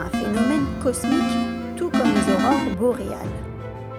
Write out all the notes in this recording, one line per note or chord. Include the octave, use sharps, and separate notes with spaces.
A#3
A3
A#3
C4
A#3
A3 C4
A#3 D4
A3 C4
A3 C4
A3 C4
D#4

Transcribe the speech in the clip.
un phénomène cosmique, tout comme les aurores boréales.